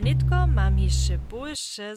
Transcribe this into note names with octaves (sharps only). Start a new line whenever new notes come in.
C2